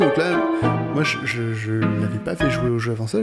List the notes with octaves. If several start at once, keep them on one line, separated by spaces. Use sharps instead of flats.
G#4 A4 C#5 D5 G5
E4 F4 D5 G5
A#2 E3 A3 B3 D#4 G4
D6 G6
F3 G#3 B3
A1 E3 D#5 G#6